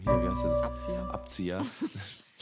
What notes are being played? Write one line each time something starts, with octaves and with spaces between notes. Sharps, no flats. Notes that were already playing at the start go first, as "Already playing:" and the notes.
B1 B2 C#5 D5 B5 D6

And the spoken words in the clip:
hier wie heißt das Mhm. Abzieher. Abzieher